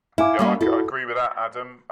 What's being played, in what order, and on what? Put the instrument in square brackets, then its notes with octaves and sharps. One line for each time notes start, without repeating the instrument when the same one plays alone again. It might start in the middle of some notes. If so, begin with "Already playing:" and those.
[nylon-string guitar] E4 [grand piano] F5 G#5 D6
[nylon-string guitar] G3 A#3 C#4
[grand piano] E4 F#4 [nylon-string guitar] A4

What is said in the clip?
Yeah, I, I agree with that, Adam.